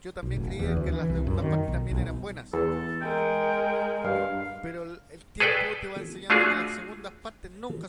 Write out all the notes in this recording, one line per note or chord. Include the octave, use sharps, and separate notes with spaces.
B1
F1
E2
D2
E3
C2
F#2
D#3
B1
B1
E2 A4
G#3 A#4 G5
G2 F5
G#4 A4 B4 D5 G5
A3 D4 F4 F#4 G#4